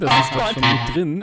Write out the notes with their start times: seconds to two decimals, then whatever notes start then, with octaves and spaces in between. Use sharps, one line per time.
0.11 C3
0.63 A#2